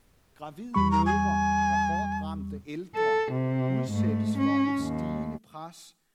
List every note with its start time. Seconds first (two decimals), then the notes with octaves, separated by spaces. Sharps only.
0.74 E2 G3 B5 C#6
0.91 A#5
1.06 G#5
2.95 A4
3.31 C3
3.91 G#2 A3
4.38 C#4
4.80 D#2